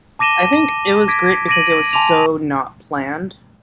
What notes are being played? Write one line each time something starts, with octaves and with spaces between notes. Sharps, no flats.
A5 D6 A#6 D#7 E7 G7
D6 G#6 A#6 B6 D7
D6 A#6 D7 D#7 F#7
G#5 A5 C6 D6 F7